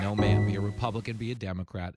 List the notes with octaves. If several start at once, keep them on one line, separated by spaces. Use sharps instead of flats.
G1 G#2 F#3 B6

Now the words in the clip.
No, man. Be a Republican, be a Democrat.